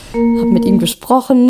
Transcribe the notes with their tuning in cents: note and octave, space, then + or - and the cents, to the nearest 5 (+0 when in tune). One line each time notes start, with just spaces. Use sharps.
A#3 +0 A#4 +0